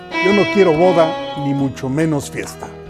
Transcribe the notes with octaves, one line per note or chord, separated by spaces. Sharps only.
E4
C#4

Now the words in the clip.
yo no quiero boda ni mucho menos fiesta.